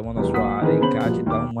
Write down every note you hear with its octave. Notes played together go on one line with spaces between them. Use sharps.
F1 E2 G3 B4
F#3 A#3 F#5 D#6 B6
D#3 E3 C4 G#4 A#4 B4
C#3 B3 C5 B5 F#7
B2 F3 G3 A#3 B3
D#2 D6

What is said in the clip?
uma na sua área, e Kate dá um